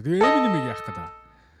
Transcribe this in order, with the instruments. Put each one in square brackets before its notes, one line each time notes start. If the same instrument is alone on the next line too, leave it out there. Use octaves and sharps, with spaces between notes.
[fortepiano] A4 D#5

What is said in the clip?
Тэгээ Eminem-ийг яах гэдэг.